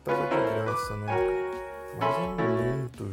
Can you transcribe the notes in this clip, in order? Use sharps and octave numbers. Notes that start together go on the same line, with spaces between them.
B3 C#4 F4 B4
C#4 E4 A4 A#4 C5 E5
B4 D6
F#4 A#4 C#5 G5 G#5
C#4 A4 E5 G#5 B5 C6
A3 C#4 E4 F#4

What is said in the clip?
tava de graça, né, cara? Mas é muito